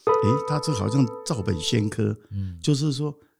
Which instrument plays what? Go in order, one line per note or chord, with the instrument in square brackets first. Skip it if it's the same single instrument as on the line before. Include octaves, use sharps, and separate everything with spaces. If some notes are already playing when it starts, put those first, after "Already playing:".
[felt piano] A4 [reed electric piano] B4 B5 D#6